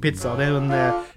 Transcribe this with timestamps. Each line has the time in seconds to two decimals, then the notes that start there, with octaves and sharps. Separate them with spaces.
0.20 A2 C#3 F#3
0.69 D3 F4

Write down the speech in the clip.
pizza. Det er jo en eh,